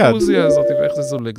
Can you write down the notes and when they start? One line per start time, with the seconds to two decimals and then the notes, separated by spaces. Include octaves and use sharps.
0.20 F4
0.27 C#4
0.35 A#4
0.42 D5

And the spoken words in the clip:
הדיפוזיה הזאת ואיך זה זולג.